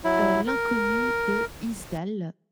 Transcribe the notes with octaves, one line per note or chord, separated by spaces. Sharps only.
F#3 E4
A#4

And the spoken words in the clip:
euh, l'inconnu de Isdal